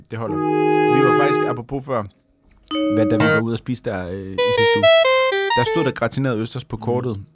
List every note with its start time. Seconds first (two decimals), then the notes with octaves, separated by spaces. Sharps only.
0.28 D#3 F#4 G#4
2.71 D#4 C#5
3.20 D#3
4.38 B4
4.57 A#4
4.83 E5
5.04 C5
5.32 G4
5.50 A#5
5.66 A4